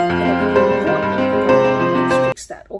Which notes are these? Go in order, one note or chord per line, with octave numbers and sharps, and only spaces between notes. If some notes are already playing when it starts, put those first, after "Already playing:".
Already playing: F3 F5
F2
C4
G#3
G3 C5
G3
D#3
G2
C4
G#3
C3 C5
C4
F3
C3
C4 C5